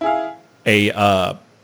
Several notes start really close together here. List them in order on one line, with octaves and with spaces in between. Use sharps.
E4 G#4 F5